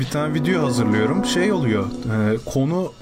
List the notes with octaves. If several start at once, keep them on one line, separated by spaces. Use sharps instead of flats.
F2 C#3 B3